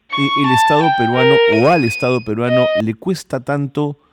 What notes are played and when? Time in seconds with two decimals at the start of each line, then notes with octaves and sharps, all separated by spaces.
0.11 C#6
0.46 A5
0.83 G5
1.14 A#4
1.55 D#7
2.47 D#5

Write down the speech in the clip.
el Estado peruano o al Estado peruano le cuesta tanto